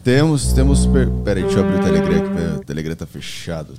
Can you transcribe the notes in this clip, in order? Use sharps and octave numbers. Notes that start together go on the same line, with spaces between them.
B1
G3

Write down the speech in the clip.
temos, temos. Per... Pera aí, deixa eu abrir o Telegram aqui. O Telegram tá fechado.